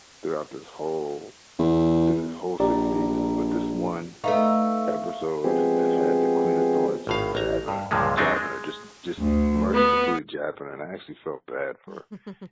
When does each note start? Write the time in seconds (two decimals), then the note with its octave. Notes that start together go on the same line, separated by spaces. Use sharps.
1.59 E2
2.60 A#1 G4 D5 A#5
4.24 A3 B3 D#4 E5 F5 C#6
5.44 F3 G#3 B3 C4 G4 G#4
7.07 G#1 A2 F5
7.35 A1 A#5
7.68 G2
7.91 C#2 G2 A#2 D3 F3 G#3
8.17 E2 F#3 G#3 C4 D4 D#4
8.36 G#3
9.20 D2
9.74 B3